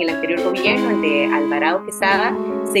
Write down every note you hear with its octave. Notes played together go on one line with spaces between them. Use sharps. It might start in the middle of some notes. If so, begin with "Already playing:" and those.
Already playing: E4
C#4 C#5
C4 A4
F#4
G#3
E4
A3
G#3 F#4
A3
C#4